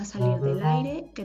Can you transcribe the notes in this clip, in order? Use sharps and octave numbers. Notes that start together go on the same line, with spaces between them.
B2
C#3
D#3